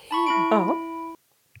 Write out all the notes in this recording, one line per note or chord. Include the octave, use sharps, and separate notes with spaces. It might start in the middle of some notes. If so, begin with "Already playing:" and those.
A5 B5 C#6
E4 B5 D7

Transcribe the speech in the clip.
hur? Ja.